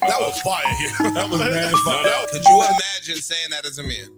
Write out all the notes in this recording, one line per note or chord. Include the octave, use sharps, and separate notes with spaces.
F#5
A#5
D#4
D6
D5
G5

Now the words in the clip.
That was fire. That was mad fire. No, no. Could you imagine saying that as a man?